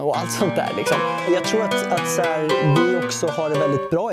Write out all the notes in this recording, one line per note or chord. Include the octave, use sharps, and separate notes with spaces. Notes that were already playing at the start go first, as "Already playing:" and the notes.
A#2
G3
A#3
B4
E3 C5
E4
G3
B3
E3
E3
G3 C5
B3
A#2
D4
G3 C#5